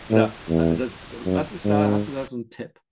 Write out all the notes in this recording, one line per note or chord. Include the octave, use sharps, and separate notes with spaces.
A2
E2
F#2
G#2